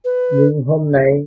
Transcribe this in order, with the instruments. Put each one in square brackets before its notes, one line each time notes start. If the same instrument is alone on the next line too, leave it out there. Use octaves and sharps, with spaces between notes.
[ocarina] B4